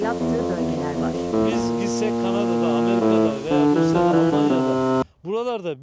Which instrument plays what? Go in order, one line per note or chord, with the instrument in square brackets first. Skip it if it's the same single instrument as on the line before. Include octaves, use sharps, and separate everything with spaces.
[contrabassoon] F2
E2
F2
E2
F2
E2
F2
A2
A#2
A2
D3
E3
F3
E3
D3
C3